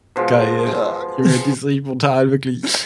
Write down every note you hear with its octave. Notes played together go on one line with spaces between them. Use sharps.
B2 F3 G#3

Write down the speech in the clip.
Geil. Junge, die ist richtig brutal, wirklich.